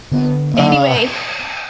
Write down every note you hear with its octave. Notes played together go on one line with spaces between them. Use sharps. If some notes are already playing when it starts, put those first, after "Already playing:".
D3 B3
F#3 A#3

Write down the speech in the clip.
anyway,